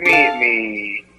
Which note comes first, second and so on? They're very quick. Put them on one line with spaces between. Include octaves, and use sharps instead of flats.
D4 A4 F5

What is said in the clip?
mi, mi,